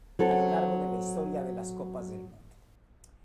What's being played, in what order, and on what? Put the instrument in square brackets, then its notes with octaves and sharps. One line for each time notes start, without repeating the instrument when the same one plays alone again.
[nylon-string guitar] F#3 C4 A4